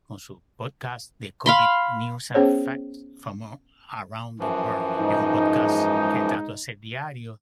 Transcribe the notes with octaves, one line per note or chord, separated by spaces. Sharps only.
F5 B5 C6
B3 C#4 G#4 C5 C#5
F#2 E3 F3
G#2 D#4